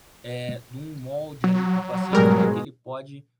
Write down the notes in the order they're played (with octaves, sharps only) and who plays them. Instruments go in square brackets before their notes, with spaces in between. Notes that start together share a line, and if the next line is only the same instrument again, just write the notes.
[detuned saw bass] F#3
[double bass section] G#2 B2 G#3 [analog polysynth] G3 A#4